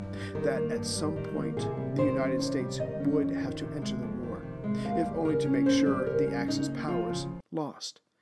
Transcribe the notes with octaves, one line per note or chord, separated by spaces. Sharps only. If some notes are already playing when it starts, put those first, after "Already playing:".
Already playing: G2
G3
D#3 A#4
A#3
G2
G3
D#3
A#3
C3 G#4
G3
D#3 C5
C#4
C3 C#5
G3
D#3 D#5
C#4
F2
D#3
C3
G#3
F2
D#3
C3
G#3
D#2 F5
G3
C#3 A#4
C#4
D#2 C5
G3
C#3 A#4
C#4
C#3 D#4
A#3
F3 F4
C#3